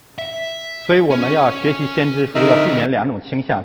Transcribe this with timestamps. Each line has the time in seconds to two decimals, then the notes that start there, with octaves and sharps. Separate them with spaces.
0.19 E5
1.10 C#4
2.35 D3 C4 D#4 A#4 E5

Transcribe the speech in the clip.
所以我们要学习先知书，要避免两种倾向。